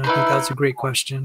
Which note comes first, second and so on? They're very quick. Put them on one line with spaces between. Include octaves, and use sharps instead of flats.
D#4 B4 E4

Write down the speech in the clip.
I think that's a great question.